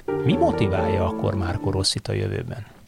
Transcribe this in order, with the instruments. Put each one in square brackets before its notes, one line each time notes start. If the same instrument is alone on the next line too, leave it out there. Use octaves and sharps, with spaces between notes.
[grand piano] D3 [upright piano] G4 A#4
[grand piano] E2
[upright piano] A4 C#5
[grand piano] E2
[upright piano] A#4 D5
[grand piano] G3
[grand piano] A3 [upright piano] A4 C#5
[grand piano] A3
E4
E4
D4
D3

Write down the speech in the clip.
Mi motiválja akkor már Rosszit a jövőben?